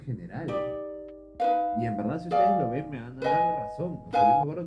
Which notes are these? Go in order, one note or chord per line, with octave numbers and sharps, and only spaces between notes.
D#4 G4 D5
D#4 B4 F5
G#4 D5 F5
B4 D#5 G#5
D#4 B4 F5 G#5